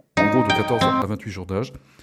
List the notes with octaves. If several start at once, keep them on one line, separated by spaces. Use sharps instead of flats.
D#4
G5
C4